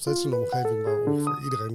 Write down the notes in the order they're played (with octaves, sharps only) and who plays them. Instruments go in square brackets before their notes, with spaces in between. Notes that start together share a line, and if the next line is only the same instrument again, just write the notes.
[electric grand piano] F4
B4
F#5
A4
G#4
D3
D#6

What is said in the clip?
steeds in een omgeving waar ongeveer iedereen